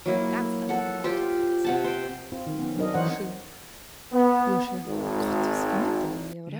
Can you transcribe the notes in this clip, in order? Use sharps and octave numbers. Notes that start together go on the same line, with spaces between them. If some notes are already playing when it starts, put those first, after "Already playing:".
F#3 A#3 E4
A4 F#5
F4 G4 C5
C3 F#5 A5
C5 G5
C4 F4
D#3
B3 C#4
F#3 C4 D4 D#4 A#4 D#5
E3 D#4 C5 C#5 F#5
B3
G#1